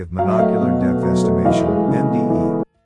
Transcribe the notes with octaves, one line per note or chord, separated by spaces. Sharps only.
F#3 F5
E5
A3 D#5 F5
B2
B2
F#3
A3
E3 D#5 F5
G#3
C#3
B3
E3